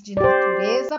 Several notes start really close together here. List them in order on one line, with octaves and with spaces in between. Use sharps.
D5 G4 C5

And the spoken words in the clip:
de natureza